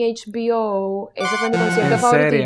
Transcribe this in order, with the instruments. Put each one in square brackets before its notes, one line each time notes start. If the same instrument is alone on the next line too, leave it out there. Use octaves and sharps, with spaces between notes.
[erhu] F#5 [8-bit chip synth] C6 D6
[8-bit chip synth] F3 [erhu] F#5